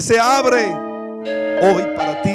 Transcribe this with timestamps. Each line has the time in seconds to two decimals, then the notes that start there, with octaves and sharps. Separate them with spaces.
0.25 D4 E4 D#5
0.56 A3 D4
1.25 D#4 C#5 F5
1.57 D5
1.99 B4 D5 G5 G#5